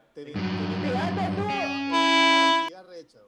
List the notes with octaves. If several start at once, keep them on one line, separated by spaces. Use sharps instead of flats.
G2 F#3
C#4
E4